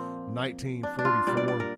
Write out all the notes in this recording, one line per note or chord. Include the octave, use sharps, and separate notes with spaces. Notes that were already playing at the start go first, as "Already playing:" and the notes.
Already playing: A#2 F3 A#3 C4
D4
D4
F4
A#2 G3 D5
D5
D5
A#4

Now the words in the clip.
1944.